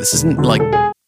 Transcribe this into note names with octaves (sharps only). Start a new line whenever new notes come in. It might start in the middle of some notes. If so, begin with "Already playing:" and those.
Already playing: B4
E1
E2 D3 F#3
E1 A4
G#4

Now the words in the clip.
This isn't like